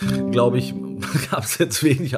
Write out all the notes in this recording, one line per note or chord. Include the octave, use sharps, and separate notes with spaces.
C3 G3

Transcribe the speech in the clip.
glaube ich, gab es jetzt wenig.